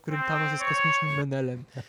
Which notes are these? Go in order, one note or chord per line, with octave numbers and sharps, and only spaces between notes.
C4
C#5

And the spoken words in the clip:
którym Thanos jest kosmicznym menelem